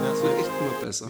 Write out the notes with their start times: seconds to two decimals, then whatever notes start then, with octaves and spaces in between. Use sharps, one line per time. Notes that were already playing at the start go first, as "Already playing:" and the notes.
Already playing: D#3 G#3 C4
0.20 F4 A#4
0.48 G#4 C5